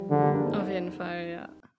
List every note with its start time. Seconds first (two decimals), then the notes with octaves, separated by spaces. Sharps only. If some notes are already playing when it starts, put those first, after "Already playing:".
Already playing: F3 G3
0.10 D3 F3 G#3
0.22 G3 A#3
0.34 A#3 D4
0.45 C4 D#4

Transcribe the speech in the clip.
Auf jeden Fall, ja